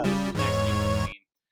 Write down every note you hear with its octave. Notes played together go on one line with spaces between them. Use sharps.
C#3 G3
E2 G#2 C#5